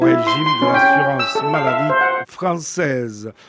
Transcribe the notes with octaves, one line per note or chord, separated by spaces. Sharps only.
E4
C6
C6
C#4
G5
E6
A4
F5
E5
C5
F#5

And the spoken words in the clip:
régime de l'assurance maladie française.